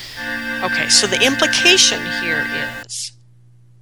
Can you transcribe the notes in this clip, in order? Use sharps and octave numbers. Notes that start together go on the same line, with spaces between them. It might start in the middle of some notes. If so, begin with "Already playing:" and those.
A#3 D4 C5 G6 A6 A#6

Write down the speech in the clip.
Okay, so the implication here is